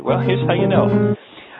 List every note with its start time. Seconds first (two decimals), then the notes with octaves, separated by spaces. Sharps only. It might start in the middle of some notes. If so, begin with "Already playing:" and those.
0.08 C3 A#3
0.25 A#3
0.42 B2 D#3
0.59 G3
0.75 A#2 G#3
0.92 G#3